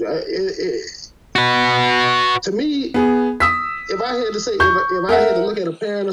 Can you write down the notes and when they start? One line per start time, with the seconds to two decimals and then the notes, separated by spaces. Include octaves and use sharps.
1.36 F#4 B4
2.94 B3 G#4
3.40 D#6 E6 B6
4.60 C#6 G6
5.09 A#4 E5 F#5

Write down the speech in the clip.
It, it, to me, if I had to say, if if I had to look at a parent or